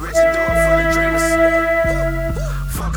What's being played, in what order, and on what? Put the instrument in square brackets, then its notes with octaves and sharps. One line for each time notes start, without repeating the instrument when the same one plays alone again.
[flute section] E4 E5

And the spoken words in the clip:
rich and do it for the dreamers. Fuck